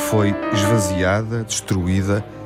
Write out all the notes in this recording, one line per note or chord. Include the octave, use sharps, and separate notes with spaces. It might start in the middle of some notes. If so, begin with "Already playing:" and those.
Already playing: D4
E4
E4
D#4
D4
D4